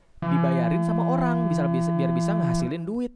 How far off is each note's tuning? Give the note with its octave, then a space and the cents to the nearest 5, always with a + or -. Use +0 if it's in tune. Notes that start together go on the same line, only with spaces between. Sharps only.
E3 +45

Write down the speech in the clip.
dibayarin sama orang bisa biar bisa ngehasilin duit